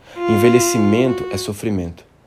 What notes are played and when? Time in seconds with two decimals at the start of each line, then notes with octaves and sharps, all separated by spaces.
0.19 F4
1.06 F#4